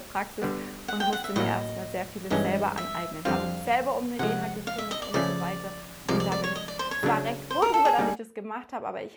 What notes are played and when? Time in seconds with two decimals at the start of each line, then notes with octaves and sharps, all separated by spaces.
0.42 D3 G3 B3
0.88 F#5
1.00 G5
1.13 F#5
1.24 E5
1.36 A2 F#3 A#3 D#5
2.30 G2 E3 G#3 C#4 D#5
2.78 E5
3.25 F2 D3 G3 C4 F4 F5
4.19 C3 F3 G#3 F#5
4.67 F5
4.78 E5
4.91 D#5
5.02 D5
5.14 C#3 F3 A3 C#4 D5
6.08 C2 C3 F3 G#3 D5
6.20 D5
6.32 D5
6.44 C#5
6.55 D#5
6.68 D5
6.79 C5
6.91 C#5
7.03 C#3 F#3 A3 D4
7.51 C5
7.62 A#4
7.74 A4
7.85 G#4
7.98 D3 G3 A#3 D#4